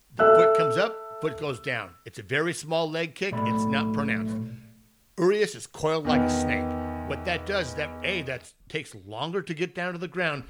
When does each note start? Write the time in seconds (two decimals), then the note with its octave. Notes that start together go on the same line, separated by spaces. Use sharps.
0.19 A4 E5 E6 F#6
3.31 B1 A2 A3 D5 B5
6.05 E2 D#3 B3